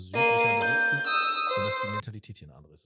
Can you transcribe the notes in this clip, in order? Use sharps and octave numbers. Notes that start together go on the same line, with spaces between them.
A#3 D#7
G6
D#6 E6
C5